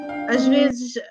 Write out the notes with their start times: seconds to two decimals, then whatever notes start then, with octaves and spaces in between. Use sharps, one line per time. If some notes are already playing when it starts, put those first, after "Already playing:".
Already playing: D4 G5
0.09 F5
0.33 C4 D#5